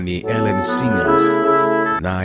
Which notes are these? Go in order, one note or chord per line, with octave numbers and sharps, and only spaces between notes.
A2 F#3 B3 A4
A2 F#3 B3 A4
C#3 A3 E4
C#3 A3 E4
A4